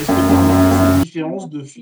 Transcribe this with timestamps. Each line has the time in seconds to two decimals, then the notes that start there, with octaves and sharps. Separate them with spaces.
0.09 F#2
0.29 F#2
0.50 F#2
0.71 F#2